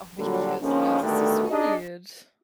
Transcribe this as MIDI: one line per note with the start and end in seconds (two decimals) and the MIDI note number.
0.18 0.54 46
0.18 0.54 50
0.18 0.54 54
0.18 0.54 55
0.62 1.01 50
0.62 1.01 51
0.62 1.01 53
0.62 1.01 56
0.62 1.01 58
0.62 1.01 61
1.02 1.45 47
1.02 1.45 50
1.02 1.45 51
1.02 1.45 55
1.02 1.45 57
1.50 1.73 62
1.50 1.73 63
1.50 1.73 68
1.50 1.73 74
1.50 1.73 75